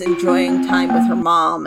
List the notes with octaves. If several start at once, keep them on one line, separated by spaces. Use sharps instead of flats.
F4
C4
C4
C4
A#3